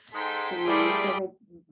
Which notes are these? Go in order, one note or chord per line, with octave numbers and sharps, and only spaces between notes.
G#2 G#3 D#4 A4 G5 C6 B6
G3 A3 A#3 E4 G#4 D5